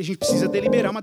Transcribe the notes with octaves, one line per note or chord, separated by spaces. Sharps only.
D5
D3 G#3 B3 C5
B4
D#3 G#3 B3 C5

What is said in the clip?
a gente precisa deliberar uma